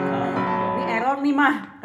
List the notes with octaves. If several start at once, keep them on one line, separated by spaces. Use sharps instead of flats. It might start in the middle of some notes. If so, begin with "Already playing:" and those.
Already playing: C#2 C#3 F#3 F#5
B1 B2 F#3 B5
A5
B5
F3